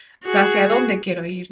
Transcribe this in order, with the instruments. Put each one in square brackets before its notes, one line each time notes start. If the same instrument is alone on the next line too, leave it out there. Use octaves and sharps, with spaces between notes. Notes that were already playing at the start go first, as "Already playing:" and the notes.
[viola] F#4 G#4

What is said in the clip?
O sea, hacia dónde quiero ir.